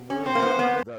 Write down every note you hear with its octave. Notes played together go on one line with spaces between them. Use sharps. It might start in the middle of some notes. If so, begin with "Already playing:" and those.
C#4
C4 C5
A#3
B3
B3